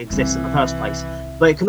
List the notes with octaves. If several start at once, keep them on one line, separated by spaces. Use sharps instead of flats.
C2 D#3 E3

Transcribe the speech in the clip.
exists in the first place. But it can